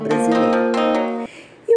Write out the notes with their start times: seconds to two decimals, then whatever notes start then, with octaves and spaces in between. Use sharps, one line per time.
0.01 A3
0.10 F3 A#3
0.31 C4 D#4
0.53 F3
0.74 C4 D#4
0.94 F#3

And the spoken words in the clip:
brasileiro. E